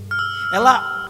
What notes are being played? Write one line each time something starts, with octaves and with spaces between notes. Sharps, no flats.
F6
E6